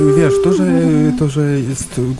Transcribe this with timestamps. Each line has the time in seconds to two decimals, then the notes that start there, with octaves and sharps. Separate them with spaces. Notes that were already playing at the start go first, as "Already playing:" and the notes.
Already playing: G4
0.56 D4
0.66 C4
0.82 C4
0.90 B3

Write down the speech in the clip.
Wiesz, to że, to, że jest